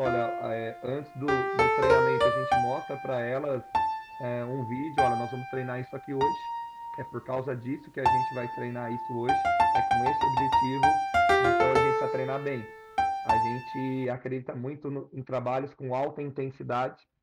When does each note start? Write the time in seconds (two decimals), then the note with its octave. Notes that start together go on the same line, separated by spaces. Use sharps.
0.05 F4
1.28 G4
1.59 A4
1.82 C5
1.90 A#4
2.21 D5
2.52 G5
3.75 A5
4.98 G5
6.21 A#5
8.06 A5
9.29 G5
9.45 F5
9.60 A5
9.75 G5
9.91 G5
10.06 A5
10.21 A#5
10.37 A5
10.52 A#5
10.83 G5
11.14 F5
11.29 G4
11.44 F4
11.60 A4
11.75 A4
12.98 G5
13.29 A5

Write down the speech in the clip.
Olha, é, antes do, do treinamento, a gente mostra para elas é, um vídeo. Olha, nós vamos treinar isso aqui hoje. É por causa disso que a gente vai treinar isso hoje. É com esse objetivo. Então a gente precisa treinar bem. A gente acredita muito no, em trabalhos com alta intensidade.